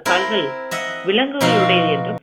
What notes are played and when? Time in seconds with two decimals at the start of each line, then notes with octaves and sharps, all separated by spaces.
0.05 C4 E4 A#4
0.71 D#5 E5 F#5
1.41 B2 F3 D#4 F#4 F5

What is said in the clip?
கால்கள் விலங்குகளுடையது என்றும்